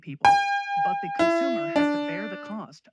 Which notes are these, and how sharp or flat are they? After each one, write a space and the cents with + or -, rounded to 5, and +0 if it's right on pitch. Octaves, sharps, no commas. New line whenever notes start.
G5 +40
E4 +30
D4 -5